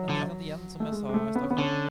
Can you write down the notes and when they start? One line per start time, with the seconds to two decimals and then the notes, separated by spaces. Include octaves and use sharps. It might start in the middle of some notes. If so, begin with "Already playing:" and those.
Already playing: F#3
0.09 D3
0.80 A3
0.92 G#3
1.09 G#3
1.14 A3
1.35 B3
1.43 C#4
1.50 B3
1.58 D3 C#4